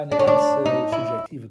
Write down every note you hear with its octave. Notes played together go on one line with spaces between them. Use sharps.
D4
C#4
D4
D#4
E4